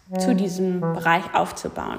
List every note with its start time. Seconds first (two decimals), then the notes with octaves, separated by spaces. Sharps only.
0.09 F#3
0.81 E3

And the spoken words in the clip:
zu diesem Bereich aufzubauen.